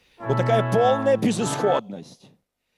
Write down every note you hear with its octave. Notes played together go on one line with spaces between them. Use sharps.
B2 A3 C#4 E4 A4
A2
C#3 G3 B3 E4 A4